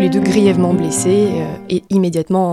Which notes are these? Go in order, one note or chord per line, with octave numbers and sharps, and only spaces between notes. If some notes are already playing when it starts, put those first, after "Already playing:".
Already playing: C4
G3 A#3
A#2
G3 A#3
A#2
G3 A#3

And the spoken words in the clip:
les deux grièvement blessés euh, et immédiatement